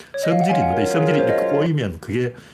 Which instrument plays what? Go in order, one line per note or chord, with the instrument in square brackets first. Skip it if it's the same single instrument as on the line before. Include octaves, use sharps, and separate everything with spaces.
[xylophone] C#5
D#5
F5
F#5
[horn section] F#3 C#4 F4 [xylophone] F5 G#5
[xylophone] F#5
A#4
G#4
A#4
C5
D#5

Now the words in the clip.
성질이 있는데 이 성질이 이렇게 꼬이면 그게